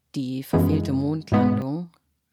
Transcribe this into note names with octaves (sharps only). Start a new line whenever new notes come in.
F#2 E3 G#3 B3
G#2 G#3 B3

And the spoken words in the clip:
die verfehlte Mondlandung